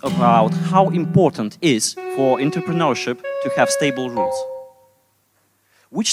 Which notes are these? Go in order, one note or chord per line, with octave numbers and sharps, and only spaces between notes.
E3 F#3 G3 B3
F#4
C#5
C5 G5 A#5